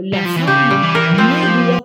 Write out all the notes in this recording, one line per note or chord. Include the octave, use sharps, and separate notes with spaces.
G3
F3
E3
C#3 G4
G3
E3
A#4
E3
F3 C4
G4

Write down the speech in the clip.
la femme ne doit